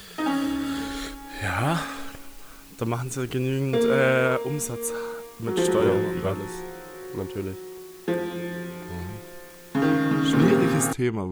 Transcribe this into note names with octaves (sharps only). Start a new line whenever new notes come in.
D#4
C#4
A#3
F#3
F3
F#3
F3
C#3
D#3
C#3
A#2
C3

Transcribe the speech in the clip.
Ja. Da machen sie genügend äh, Umsatz mit Steuern Ja, und alles. Natürlich. Mhm. Schwieriges Thema,